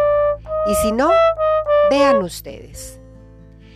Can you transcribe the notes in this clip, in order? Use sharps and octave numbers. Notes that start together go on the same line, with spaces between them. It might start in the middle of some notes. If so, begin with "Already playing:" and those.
Already playing: D5
D#5
E5
D#5
D5
C#5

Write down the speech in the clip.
Y si no, vean ustedes.